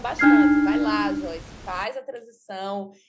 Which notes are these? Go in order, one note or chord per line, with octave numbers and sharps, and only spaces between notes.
D4 D#4 F6 G#6 C7